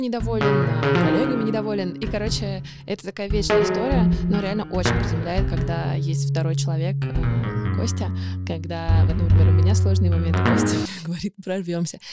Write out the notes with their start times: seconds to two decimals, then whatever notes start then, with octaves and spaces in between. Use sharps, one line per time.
0.20 A#2
0.41 C#3
0.62 A#2
0.83 C#3
0.95 F3
1.03 D#3
1.24 C#3
2.03 A#2
2.07 C3
2.27 C#3
3.30 D#3
3.50 G#3
3.61 F#3
3.92 F3
4.13 F3
4.34 D#3
4.74 F#2
4.85 A#2
4.96 G#2
5.38 C3
5.57 C#3
7.02 C3
7.15 C3
7.23 A#2
7.43 G#2
7.65 F#2
8.89 F#2
9.09 F#2
9.30 F#2
10.12 F2
10.33 F#2
10.45 A#2
10.53 G#2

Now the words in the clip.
недоволен, а, коллегами недоволен. И, короче, это такая вечная история, но реально очень приземляет, когда есть второй человек, а, Костя, когда, вот, например, у меня сложные моменты, Костя мне говорит, прорвемся.